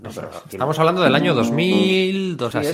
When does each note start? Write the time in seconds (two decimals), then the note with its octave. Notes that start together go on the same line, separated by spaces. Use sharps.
1.05 A#1
1.20 D3
1.40 A#2
1.70 G#2